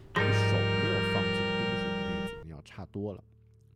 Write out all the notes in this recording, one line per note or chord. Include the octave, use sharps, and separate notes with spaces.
G#2 F3 G3 D#4 A#4 A#6